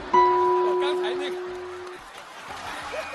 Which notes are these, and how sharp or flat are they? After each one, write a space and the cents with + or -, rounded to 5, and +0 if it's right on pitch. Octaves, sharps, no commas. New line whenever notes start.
F#4 -35 B5 +0